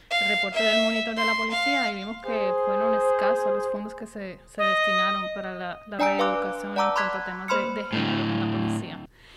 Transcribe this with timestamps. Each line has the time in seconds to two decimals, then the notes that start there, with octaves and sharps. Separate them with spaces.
0.10 F5
0.53 E5
1.16 C6
1.50 F5
2.26 G#4 C5
4.58 D#5
5.99 D4 D5 G#5 A#5 E6 D7
6.19 B4 F5 C6 D6 F#6
6.76 D5 F#5 A5 A#5 D6 E6
6.96 B5 C6 D6 F#6 G#6 B6
7.48 A#3 C5 B5 C6 F6 C#7
7.93 A2 D3